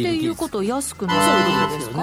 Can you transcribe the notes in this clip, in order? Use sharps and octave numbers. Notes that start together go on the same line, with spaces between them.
G2 A5 B5 C6 E6 F#6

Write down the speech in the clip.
っていうことを安くなるそういうことですよね。